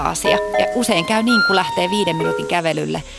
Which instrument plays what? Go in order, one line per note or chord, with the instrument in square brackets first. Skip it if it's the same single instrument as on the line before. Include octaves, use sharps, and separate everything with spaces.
[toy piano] G#4 D#5 B5
D#5 F#5
[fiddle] C6
F6
A#5
[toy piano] G#4 B4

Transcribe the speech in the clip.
asia. Ja usein käy niin, kun lähtee viiden minuutin kävelylle,